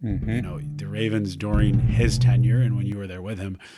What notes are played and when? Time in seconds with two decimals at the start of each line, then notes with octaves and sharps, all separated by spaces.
0.10 C3
0.22 D3
1.53 A2
1.58 B2
1.73 A2
1.89 A2
2.03 B2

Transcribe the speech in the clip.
You know, the Ravens during his tenure and when you were there with him